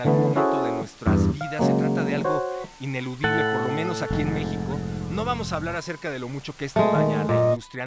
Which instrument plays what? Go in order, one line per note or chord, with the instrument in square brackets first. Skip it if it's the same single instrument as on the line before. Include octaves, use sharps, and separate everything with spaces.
[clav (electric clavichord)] D3 E3 A3 B3
C#4 E4 F#4 G#4 A4 C5
E2 G2
F5
C#3 F#3 G#3 A#3
F#4 C5 C#5
[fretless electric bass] A2 [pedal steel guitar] A4 F#5
[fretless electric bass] F1 G#2
[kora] G#3 A3
[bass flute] D#3
[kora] A#2 [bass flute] D#5